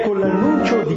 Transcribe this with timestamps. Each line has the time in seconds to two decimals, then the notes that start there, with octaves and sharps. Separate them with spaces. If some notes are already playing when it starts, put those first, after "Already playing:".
0.24 G3 D#4 A4
0.41 G3 A#3 A4 A#4
0.59 F#4 C#5 E5 F5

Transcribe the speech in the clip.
con l'annuncio di